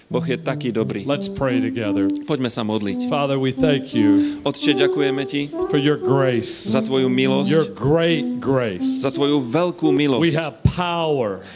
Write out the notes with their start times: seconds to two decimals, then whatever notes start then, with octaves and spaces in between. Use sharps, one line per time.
0.10 E3
0.44 D3
0.79 C3
1.13 G3
1.49 C4
1.83 D4
2.88 B3
3.56 C4
3.92 D4
4.61 D4
4.70 G4
4.79 F#4
4.96 G4
5.52 E4
5.59 F#4
5.65 G4
6.01 F#4
6.65 G3
6.70 A3
6.95 F#3
7.05 G3
7.23 G3
8.09 B3
8.78 C4
9.13 E4
9.82 F#4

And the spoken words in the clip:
Boh je taký dobrý. Let's pray together. Poďme sa modliť. Father, we thank you Otče, ďakujeme ti for your grace, za tvoju milosť, your great grace. za tvoju veľkú We milosť, have power.